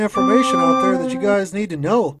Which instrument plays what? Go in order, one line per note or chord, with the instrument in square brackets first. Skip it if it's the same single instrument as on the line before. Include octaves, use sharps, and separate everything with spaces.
[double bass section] C4 [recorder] D6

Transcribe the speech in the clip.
information out there that you guys need to know.